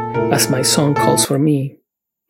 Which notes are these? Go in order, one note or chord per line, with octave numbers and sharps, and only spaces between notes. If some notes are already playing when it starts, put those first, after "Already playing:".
Already playing: A#2 A4
A#2 A3 E4 A#4
A#2 A3 E4 A4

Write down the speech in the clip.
as my son calls for me.